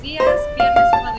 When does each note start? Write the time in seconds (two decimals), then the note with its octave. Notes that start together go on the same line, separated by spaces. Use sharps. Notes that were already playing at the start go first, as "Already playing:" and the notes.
0.20 C5
0.27 D5
0.60 F5
0.76 F5
0.93 A5